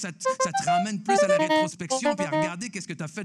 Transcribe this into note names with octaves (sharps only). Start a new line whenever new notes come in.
C5
C5
G5
F5
G4
D5
D5
D#4
D#4
C4
D4
D4
D#4